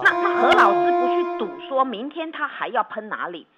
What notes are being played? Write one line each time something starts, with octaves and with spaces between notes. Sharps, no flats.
E4 F4